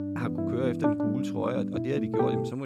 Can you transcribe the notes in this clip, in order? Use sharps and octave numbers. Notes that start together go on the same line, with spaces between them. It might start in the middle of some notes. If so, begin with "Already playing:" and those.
Already playing: G2 D4
E3
B3
G2 E4
E3 B3
A2 D4
D4
G3 B3
A2
G3 B3
B2 E4
A3
A4
B2 G4